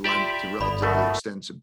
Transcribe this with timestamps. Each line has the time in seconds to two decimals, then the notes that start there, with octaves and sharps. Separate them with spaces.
0.04 F4 G4 D5 E5 C6
0.61 G1 A4 D5 B5
0.82 B2 A3 E4 A#4 E5